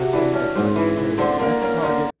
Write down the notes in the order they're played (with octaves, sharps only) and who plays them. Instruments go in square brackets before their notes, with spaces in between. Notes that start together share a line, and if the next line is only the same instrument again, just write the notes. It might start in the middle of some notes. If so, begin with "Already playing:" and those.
Already playing: [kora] C3 F#4
[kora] E3 [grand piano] D4
[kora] C#4 [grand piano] D4
[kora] G#2 [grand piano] C4
[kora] E3
E3
[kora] D3 [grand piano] C4
[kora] D3 [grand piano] A#3
[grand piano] A#3 [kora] C#4
[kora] D3 [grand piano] A#3